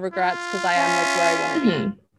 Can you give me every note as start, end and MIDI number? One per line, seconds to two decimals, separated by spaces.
0.14 1.90 65
0.76 1.53 61
0.76 1.53 76
0.76 1.53 80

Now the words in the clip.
regrets because I am like where I want to be. Mhm.